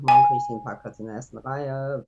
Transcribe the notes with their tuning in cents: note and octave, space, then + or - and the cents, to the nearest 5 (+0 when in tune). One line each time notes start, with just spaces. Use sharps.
G#5 -10